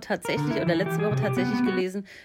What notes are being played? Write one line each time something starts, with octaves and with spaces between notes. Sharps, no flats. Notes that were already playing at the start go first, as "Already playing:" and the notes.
A#4
D3
E4
E3
G4
G#4
C3
G4
B3
B3
F#4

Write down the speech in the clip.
tatsächlich oder letzte Woche tatsächlich gelesen,